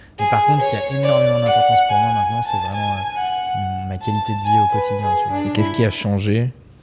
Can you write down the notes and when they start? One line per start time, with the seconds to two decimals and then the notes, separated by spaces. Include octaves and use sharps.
0.18 G#4
0.60 C#5
1.03 D5
1.46 F#5
1.89 G#5
2.16 G#5
2.46 A5
2.73 G#5
3.17 F#5
4.02 A5
4.45 G#5
4.73 B4
5.02 G#4
5.30 D4
5.58 E4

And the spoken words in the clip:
Mais par contre, ce qui a énormément d'importance pour moi maintenant, c'est vraiment euh, ma qualité de vie au quotidien, tu vois. Et qu'est-ce qui a changé